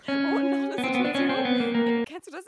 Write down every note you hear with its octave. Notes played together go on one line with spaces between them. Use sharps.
C#4
B3
C4
B3
D4
C#4
C4
B3
A#3
A#3